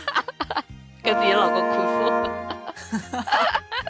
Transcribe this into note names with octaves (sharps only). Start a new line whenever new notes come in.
G#3 A#3 F4